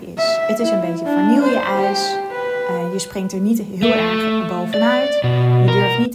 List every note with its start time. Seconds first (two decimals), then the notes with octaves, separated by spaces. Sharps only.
0.18 E5
0.62 E4
1.05 D4
1.42 C5
1.77 G4
2.31 B4
3.83 A3
4.74 D5
5.24 B2
5.68 A#4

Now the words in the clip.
is. Het is een beetje verniel je ijs. Uh, je springt er niet heel erg bovenuit. Je durft niet